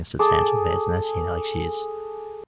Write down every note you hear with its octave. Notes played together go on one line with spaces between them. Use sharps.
G#4 A4 A5 D6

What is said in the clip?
a substantial business. You know, like she's